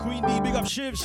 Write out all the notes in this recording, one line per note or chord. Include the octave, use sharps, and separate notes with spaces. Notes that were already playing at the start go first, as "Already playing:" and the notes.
Already playing: D2
D3 G3 G5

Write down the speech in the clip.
Queen D, big up Shivs.